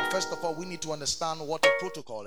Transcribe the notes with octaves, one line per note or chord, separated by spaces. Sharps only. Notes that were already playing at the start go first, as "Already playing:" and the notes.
Already playing: D#3 G#3 B3 F#4 A#4
A#4 C#5